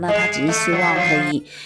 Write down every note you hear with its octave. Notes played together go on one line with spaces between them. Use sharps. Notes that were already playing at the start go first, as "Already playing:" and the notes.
G#3
A3
F#3
F3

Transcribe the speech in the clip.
那他只是希望可以